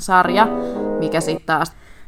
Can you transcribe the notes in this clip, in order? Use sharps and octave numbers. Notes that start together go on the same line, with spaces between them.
C#3 E3 G3 B3
G#2 D#3 G#3
D#3 F#3 B3 D#4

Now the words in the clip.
sarja, mikä sitten taas